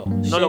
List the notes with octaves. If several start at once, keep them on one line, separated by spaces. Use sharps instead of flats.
G2 F#3 A#3